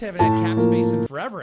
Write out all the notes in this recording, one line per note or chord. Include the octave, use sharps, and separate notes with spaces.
A2 A5
F3 A#3